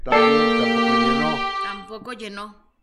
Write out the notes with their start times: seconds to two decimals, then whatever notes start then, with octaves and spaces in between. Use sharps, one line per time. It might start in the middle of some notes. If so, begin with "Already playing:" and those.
0.12 A#3 G4 A4 D5 C7